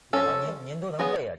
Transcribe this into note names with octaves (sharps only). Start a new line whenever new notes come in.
F3 A3 C#4 A4
F#3 B3 G#4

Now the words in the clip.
啊，您您都能背啊？